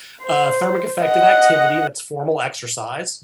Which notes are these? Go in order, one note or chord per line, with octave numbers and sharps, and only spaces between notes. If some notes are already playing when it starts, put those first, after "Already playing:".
C5
D#5 F#5